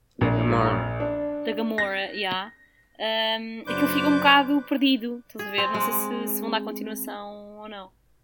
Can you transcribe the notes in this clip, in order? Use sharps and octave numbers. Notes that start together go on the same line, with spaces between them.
A#1
D4
A#6
F#1 F#3 D4 B4 C5 D5 D6 G6
G#4
C4
G#3